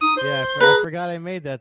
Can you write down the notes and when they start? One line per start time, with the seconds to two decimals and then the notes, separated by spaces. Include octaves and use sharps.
0.01 D#4 D#6
0.17 C5 C6
0.60 G#4 B4 A#5